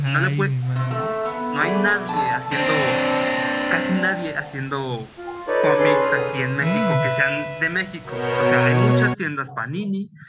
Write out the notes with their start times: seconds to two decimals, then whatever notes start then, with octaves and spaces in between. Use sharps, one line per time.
0.76 C3
0.91 A3 E5
1.25 B3
1.61 A3 B3 G#4 D5
1.88 B2
2.09 F2 A5
2.52 C4 D4
5.17 F4
5.47 D#4 A4 B4 C#5 D5
5.79 C#4 G#4 A4 B4 C6
6.02 D#6 F6
6.62 B4 E5
8.02 B2 B3 A#4 C#5 G6 E7
8.47 B2 C#5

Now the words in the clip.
no le puede, No hay nadie haciendo, casi nadie haciendo cómics aquí en México mm. que sean de México. O sea, hay muchas tiendas Panini,